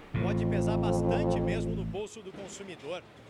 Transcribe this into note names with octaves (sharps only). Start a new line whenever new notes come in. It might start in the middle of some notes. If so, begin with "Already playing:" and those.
A1 F2 A2